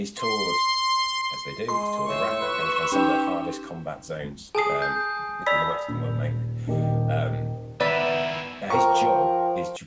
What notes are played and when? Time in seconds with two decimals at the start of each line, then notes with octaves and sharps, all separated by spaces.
0.18 C6
1.69 G#3 C6
2.07 A2 C#6 E6
2.41 B4
2.92 C#4 D#4 G4 B4
4.55 G#4 G#5 A5 D#6 C7
4.82 G6
5.46 D5 B5 E6 B6 F7
5.88 D#1
6.67 D#1 D#3 G4
7.80 D#3 B3 E4 B4 D5 E5 A6 B6
8.70 F3 A#4 G5 C#6